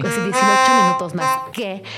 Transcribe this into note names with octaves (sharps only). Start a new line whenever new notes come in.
A#3
C4
C4